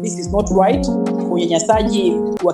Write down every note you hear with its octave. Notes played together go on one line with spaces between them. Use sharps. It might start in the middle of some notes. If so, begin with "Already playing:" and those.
Already playing: F3
F#3
C#4
C4
A#3
G#3
G#3
A#3
G#3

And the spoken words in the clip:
this is not right unyanyasaji wa